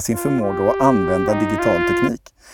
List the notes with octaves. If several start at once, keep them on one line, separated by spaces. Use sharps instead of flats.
F4
G4
D#4
F4